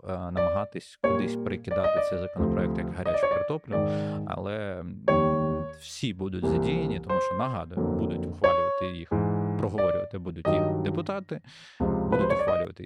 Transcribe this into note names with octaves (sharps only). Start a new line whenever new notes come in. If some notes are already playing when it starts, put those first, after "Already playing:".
D5
A#2 G3 A#3 C#5
D5
D#5
D5
D2 C3 F3 A3
D#5
D5
C#5
D5
G#2 D#3 G#3 D5
D#2 D#3 G3 C#5
C2 C3 E3 G3 A#3
C5
F2 D3 F#3 A#3
C#5
G#2 E3 G#3
D5
G2 D#3 F#3 D#5
C#2 C3 F3 G#3
B4
C5
C#5
D5
D#5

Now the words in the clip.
е, намагатись кудись перекидати цей законопроект як гарячу картоплю, але всі будуть задіяні, тому що нагадую, будуть ухвалювати їх, проговорювати будуть їх депутати. Будуть ухвалювати